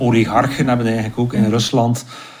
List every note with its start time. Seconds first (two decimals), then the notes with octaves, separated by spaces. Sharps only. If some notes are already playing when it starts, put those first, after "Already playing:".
0.12 B3
0.37 C#4
0.61 B3
1.35 G#3